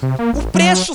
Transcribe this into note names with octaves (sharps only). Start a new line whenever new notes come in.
C3
A#3
A1
F#3